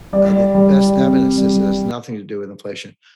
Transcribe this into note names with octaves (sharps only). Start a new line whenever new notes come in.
G3 D5
G3
C3
G3